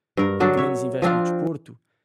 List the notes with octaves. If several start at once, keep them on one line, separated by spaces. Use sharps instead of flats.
G2 A#4
D3 F#3 D4
C#5 E5
F3 C4 D4 F5